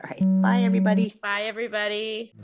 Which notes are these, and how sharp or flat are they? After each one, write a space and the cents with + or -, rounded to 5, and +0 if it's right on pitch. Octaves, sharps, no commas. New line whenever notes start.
F#3 +40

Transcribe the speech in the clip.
All right. Bye, everybody. Bye, everybody.